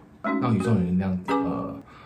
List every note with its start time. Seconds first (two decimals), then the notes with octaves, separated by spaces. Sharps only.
0.24 G#3 A3 C#4 D#4 F#4
0.60 F#4 A#4
1.28 C#4 G4 G#4 B4 G#5 D6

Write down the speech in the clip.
让宇宙的能量呃